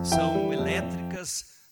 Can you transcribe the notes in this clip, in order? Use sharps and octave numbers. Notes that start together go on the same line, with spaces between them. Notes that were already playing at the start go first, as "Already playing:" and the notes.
Already playing: F2
E3 E5 G5
G3
F2
F2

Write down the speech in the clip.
são elétricas,